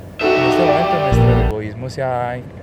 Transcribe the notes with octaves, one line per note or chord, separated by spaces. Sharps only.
G3 D#4 F#4 A4 E5
D5 G5
A#1 B3 D4 A#4